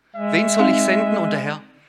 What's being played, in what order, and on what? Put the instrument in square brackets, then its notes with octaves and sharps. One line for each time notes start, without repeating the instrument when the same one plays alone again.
[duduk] G#3 [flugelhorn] E5
[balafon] C4 D#4 F5